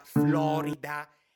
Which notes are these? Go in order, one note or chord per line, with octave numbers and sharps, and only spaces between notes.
D3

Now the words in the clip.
Florida